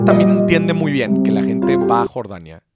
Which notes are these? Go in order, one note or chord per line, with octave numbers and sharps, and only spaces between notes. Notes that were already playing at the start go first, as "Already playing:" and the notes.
Already playing: A#2 G3
D#5
C3 G3
F4
G4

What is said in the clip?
también entiende muy bien que la gente va a Jordania